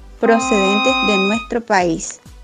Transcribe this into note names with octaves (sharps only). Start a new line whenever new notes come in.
C4 D#6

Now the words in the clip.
procedentes de nuestro país.